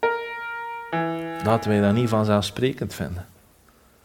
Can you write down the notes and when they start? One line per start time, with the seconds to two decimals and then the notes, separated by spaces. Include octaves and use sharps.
0.03 A#4
0.92 E3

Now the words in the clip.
Laten wij dat niet vanzelfsprekend vinden.